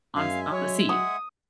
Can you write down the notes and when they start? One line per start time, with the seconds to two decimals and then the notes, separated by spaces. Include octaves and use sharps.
0.16 F#2 G#3 E5 F5 G#5
0.52 F#3 C#5
0.89 F#5 D#6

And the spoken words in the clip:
on, on the sea.